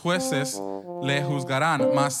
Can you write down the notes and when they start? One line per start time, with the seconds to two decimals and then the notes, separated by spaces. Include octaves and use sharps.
0.14 C4
0.53 G2
0.85 F3
1.79 C4 D4